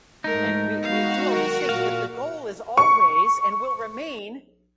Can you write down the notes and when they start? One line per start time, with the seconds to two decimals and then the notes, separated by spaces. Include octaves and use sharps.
0.24 G#2 A3 D#4 A#4
0.82 G#3 B3 F#4 F5
1.32 D#3 F#3 A#4
1.69 A#2 F5
2.77 C#6